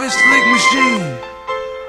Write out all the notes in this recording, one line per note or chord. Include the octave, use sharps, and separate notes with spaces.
C6 B6
C6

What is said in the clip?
his sleek machine